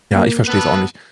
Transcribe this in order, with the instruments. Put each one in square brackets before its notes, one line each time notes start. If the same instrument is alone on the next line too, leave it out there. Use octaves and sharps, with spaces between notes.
[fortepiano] A#3
[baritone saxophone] B3 [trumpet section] D4 A4 B4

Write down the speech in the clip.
Ja, ich verstehe es auch nicht.